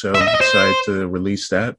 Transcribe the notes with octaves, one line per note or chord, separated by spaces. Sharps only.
E5
D#5
E5
D#5
C5